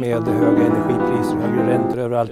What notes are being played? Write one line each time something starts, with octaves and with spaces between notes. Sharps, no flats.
E3 F4
G3 D#4
B3 D4
D#4
G#2 F4
E3 D#4
E4
G3 F#4
B3 F4
G#2
D#3
G#3
C4 E4
C3 F4